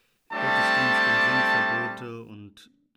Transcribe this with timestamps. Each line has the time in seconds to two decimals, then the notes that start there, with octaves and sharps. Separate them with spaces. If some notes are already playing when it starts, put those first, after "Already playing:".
0.34 G3 A3 C4 D4 A5